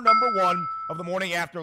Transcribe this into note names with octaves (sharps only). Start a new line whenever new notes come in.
E6